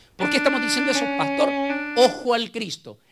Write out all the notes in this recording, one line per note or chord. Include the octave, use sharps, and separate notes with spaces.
D4
C#4
D4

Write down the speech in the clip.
¿Por qué estamos diciendo eso? Pastor, ojo al Cristo.